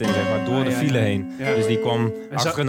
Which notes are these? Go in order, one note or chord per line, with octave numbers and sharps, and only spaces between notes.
F#3 C4 C#5
A3 F5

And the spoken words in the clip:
in, zeg maar, door Ah, de ja, file ja. heen. Dus die kwam En achter een